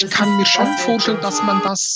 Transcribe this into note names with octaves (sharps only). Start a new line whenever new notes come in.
F5 B5
G5
G#4 A#4
D4 G#4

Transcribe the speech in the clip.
Das kann ist- mir schon vorstellen, dass man das